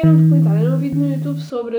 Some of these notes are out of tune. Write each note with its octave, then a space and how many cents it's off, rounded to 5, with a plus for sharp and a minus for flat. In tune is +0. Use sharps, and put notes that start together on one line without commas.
D#3 +40
D#3 -15